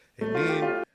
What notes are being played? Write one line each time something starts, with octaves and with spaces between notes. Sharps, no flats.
A3
F4
G4
F4